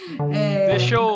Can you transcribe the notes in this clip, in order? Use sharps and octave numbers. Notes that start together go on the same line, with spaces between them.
D3
B2